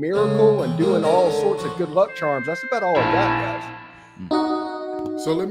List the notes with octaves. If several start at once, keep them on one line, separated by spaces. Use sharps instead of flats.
A2 C#3 G#3
E3 G5
A#2 G3 G#3 A#3
D3 D#3 C#4 A#4 A#5
D3
F3 F#4
C5
A#1 E4 F5 A5
D#4 F#4 D#5 F#5